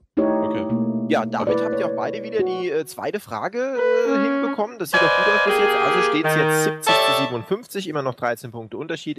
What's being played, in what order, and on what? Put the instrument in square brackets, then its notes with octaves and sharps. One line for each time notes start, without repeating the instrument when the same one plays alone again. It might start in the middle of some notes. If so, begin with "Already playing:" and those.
[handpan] A3 D#4 E4 G4 C#5
B2 A3 A#3
E4 B4 D5
C#5
F#4
[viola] B4
C#4
[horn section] B4 C5 D5 D#5 F5 G#5
A#3 G4 G#4
D#3
G4 A4 C#5 D5 E5 A5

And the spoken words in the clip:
Okay. Ja, damit Aber- habt ihr auch beide wieder die äh, zweite Frage äh, hinbekommen. Das sieht doch gut aus bis jetzt. Also steht es jetzt 70 zu 57, immer noch 13 Punkte Unterschied.